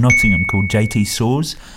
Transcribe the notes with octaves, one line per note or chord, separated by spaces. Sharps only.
C#7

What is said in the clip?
Nottingham called JT Soar's,